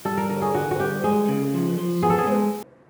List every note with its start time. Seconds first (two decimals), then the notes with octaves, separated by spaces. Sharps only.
0.05 G3 A4
0.17 A#4
0.29 D3 A#4
0.42 G#4
0.55 D3 F#4
0.71 F#4
0.80 G3 G4
1.04 G#3 G#4
1.29 C#3
1.54 F3
1.78 F3
2.03 B3 G#4
2.10 A4
2.18 G#4
2.27 G#3